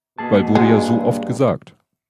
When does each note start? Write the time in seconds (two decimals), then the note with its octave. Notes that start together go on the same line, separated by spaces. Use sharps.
0.18 B2 A#3 G#4 A5
0.55 G2 F#3 G#3